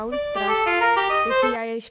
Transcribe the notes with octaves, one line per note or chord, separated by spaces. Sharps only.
D5
G4
A4
F4
A#4
G4
D#5
C5
A4